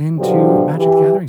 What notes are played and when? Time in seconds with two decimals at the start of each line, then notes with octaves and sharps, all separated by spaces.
0.17 B2 D3 F3 F#3 D4 G4
0.76 E3 G4